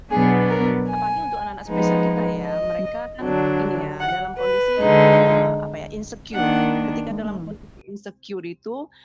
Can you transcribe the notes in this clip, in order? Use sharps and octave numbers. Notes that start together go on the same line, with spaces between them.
B2 F#3 B3 D4 G#4
A#4
G#5
F3 G#3 B3 D#4
D#5
D3 F#3 D4
F#5
B4
D3 G#3 D#4
D#3 A#3 D4 F#5